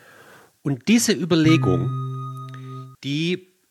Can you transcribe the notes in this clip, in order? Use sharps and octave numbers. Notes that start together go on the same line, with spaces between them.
C3 D#6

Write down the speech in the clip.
Und diese Überlegung, die